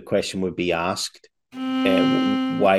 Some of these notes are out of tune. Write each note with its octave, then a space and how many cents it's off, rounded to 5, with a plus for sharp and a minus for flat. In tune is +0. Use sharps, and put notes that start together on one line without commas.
C4 -5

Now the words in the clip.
question would be asked, uh, why